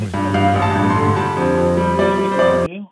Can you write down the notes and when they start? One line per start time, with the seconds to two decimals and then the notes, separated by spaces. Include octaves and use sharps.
0.14 G2
0.34 G2 F5
0.55 A1
0.62 A5
0.75 G2
0.90 C6
0.96 D3
1.16 G3 A5
1.37 F2
1.57 F2
1.77 G3
1.99 G3 D5
2.19 G3
2.32 C5
2.39 F2 D5